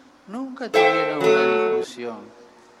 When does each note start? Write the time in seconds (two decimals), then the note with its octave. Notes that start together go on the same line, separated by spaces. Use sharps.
0.74 A4 C5 E5 G5
1.21 F#3 A3